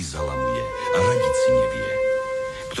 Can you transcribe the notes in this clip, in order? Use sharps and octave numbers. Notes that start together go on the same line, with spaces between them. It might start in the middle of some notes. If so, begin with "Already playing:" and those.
C5
B4
C5